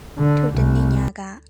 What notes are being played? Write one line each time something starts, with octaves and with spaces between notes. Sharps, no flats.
D3
C2